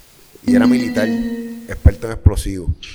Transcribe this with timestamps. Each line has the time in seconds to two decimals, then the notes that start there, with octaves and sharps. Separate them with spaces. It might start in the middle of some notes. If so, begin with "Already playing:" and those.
0.48 B3
0.64 B3
0.80 B3
0.97 A#3